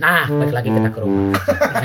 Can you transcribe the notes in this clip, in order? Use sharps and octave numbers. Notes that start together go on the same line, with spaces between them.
D3
A2
G2